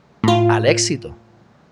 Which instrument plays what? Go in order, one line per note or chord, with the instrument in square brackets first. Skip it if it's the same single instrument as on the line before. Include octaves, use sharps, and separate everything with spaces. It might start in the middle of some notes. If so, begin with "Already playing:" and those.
[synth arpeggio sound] A2 F4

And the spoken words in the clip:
al éxito.